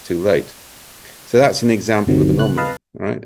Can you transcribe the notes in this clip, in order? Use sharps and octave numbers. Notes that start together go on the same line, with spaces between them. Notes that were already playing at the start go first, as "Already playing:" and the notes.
G1 D2 C3 D#3 F#3
C#2 B3 F#6
B4 D#5 F5 A5